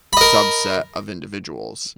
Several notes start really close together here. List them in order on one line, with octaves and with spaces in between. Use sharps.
B5 D#5 A#4